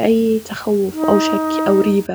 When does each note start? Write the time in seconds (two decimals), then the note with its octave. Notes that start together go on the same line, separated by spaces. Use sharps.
0.92 D#4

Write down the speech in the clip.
أي تخوف أو شك أو ريبة